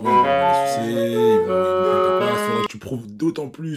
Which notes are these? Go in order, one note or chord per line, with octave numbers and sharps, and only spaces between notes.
B2 B5
C#3
A5
C#5
A4
F#3
G#4
G#3